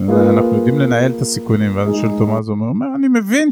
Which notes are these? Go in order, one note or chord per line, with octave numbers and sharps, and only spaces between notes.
A#3 F4 G#4 B4
G#3 D#4 G#4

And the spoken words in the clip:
אנחנו יודעים לנהל את הסיכונים, ואז אני שואל אותו מה זה אומר, אומר, אני מבין